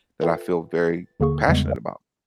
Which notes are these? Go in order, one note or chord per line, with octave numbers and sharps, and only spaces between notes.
F4 A4 B4 E5 G5
A6
D#2 D3 A#3 G#4 C#6
E2 C#3 G3 G#3 B3